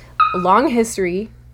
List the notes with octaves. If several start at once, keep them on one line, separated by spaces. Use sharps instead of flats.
D#6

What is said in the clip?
long history,